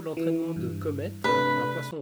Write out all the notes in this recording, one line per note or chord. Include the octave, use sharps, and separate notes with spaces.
E3
G2
C3 A3 D4 B4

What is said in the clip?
l'entraînement de Comet, un poisson